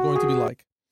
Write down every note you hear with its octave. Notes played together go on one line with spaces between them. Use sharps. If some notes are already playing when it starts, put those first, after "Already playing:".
Already playing: F#4
G#4